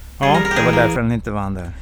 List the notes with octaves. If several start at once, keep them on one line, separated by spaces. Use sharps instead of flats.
G3 G#4
A#4
A#4
G4
E3 G#4
A#3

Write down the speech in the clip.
ja, Det var därför den inte vann där.